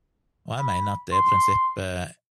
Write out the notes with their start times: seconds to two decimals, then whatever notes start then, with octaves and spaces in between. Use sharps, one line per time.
0.59 B5
1.12 C6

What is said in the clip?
Og jeg mener at det prinsippet